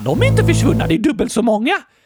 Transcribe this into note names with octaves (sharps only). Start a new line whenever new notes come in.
A1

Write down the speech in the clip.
de är inte försvunna, det är dubbelt så många.